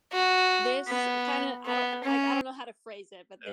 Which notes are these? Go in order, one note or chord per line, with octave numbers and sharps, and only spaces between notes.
F#4
B3
B3
C#4